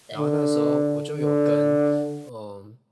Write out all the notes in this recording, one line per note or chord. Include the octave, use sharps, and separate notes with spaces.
D3
D3